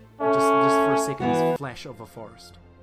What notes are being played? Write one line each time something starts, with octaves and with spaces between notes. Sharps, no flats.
A3 C#4
E3 B3 F#4